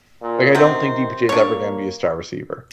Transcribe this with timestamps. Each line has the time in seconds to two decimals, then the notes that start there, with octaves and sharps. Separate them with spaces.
0.22 A#2
0.55 C3 D#3 F#3 C4
1.29 A#3 D4 C#5